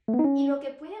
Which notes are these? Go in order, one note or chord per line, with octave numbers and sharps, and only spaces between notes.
A3
B3
D#4
C#4